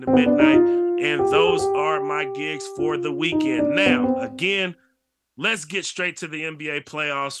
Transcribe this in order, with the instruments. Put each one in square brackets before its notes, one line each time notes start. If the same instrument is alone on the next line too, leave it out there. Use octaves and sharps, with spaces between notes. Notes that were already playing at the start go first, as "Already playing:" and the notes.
[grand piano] C4
B3
D4
D#4
F4
G4
G#4
G4
G4
F4
D#4
D4
B3
C4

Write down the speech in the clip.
to midnight. And those are my gigs for the weekend. Now, again, let's get straight to the NBA playoffs.